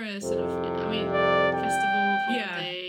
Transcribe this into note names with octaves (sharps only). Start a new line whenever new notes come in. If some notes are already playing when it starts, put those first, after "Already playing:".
C2 F2 C3
D5
G5